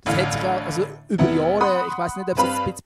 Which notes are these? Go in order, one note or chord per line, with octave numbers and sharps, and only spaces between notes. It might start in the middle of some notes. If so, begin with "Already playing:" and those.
A1 A2 D3 F5
F1 B3 E4
F#5 B5 C6 D#6
G2 C4 B4 F5 B5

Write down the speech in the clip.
Das hat sich ja also über Jahre, ich weiß nicht, ob es jetzt ein bisschen